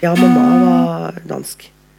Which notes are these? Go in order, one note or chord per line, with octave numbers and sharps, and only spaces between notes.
B3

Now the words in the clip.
Ja, mamma var dansk.